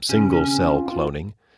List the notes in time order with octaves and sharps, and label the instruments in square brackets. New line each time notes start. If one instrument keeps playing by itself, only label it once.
[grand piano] C#3 [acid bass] C#4
[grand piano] C#3
[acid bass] C#4
[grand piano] C#3
C4
F4
F4